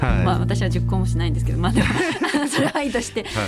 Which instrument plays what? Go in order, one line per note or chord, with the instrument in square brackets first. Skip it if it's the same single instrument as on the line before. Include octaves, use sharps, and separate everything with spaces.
[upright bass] A#1 A#2